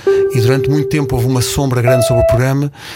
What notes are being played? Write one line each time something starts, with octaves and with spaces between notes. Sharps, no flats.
G4
E5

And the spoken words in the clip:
E durante muito tempo houve uma sombra grande sobre o programa